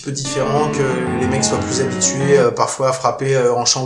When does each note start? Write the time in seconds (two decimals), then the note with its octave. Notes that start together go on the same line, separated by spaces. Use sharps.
0.25 D4
0.41 A3
0.57 D3
0.73 D3
0.90 F3
1.06 A2
1.22 A2
1.39 G#3
1.55 G#2
1.72 F#3
1.88 F#3
2.03 C#4
2.20 F3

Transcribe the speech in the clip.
peu différents, que les mecs soient plus habitués euh, parfois à frapper euh, en champ